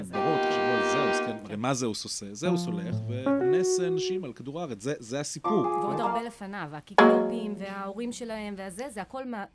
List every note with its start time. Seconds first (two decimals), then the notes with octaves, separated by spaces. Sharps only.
0.14 A#3 B3 D#4 F4 G4
2.46 F3
2.92 A2
3.26 C#4
3.41 F#4
5.44 F3 D6
5.64 G#4
5.91 A5
6.03 A#3 F5
6.98 F#3 G#3 A#3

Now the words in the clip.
מה זה, ברור, כן. תחשבו על זהוס, כן? כן? הרי מה זהוס עושה? זהוס הולך ואונס נשים על כדור הארץ, זה, זה הסיפור. ועוד כן? הרבה לפניו, הקיקלופים וההורים שלהם והזה, זה הכל מה...